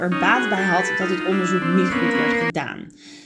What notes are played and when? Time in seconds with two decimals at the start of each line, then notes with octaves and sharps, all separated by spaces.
0.12 C#4 D#4
0.35 F#4 G#4
0.57 G4 A4
0.79 A4 B4
1.01 D#4 F4
1.21 F4
1.31 D4 E4
1.62 C4 D4
1.91 A#3 B3 C#4
2.14 B3 C#4